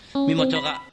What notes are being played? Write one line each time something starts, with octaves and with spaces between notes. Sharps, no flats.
C#4
C4
B5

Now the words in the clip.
mimo toga.